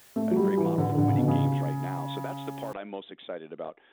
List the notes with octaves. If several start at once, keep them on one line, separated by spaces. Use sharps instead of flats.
A3
F#3
G3
E3
D3
D3
C#3
B2
C#3